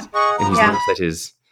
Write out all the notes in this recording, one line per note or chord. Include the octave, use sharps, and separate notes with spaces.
G#4 D#5 F#5 C#6
C#3 F3 B3 A#5
D6
B5